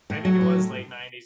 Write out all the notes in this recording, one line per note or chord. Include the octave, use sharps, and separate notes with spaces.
A2
F#3
A2